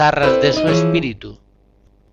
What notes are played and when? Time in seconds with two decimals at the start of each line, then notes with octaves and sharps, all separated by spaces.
0.22 C4 E4 A4 B4 C5 D5
0.53 D#4 D#5
0.67 E3 F3 E4 G#4 B4 C#5